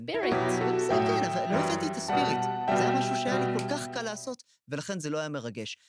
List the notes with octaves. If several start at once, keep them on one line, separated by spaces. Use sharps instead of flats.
E4
F#4
B2 F#3 E4 G4
F#4 A4
A2 F#3 E5 G5
F#2 E3 G3
B2 G3 F#5 A5
B2 G3 E5 G5
B2 G3